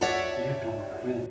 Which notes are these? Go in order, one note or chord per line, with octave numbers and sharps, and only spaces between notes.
C#5 D5 E5 F#5 A5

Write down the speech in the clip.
いると思いますね。